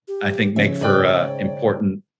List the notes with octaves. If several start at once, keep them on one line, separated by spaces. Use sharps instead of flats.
G4
C#3 F3 C#4 C#5 E5
G#2 C#3 D5 G5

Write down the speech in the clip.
I think make for uh, important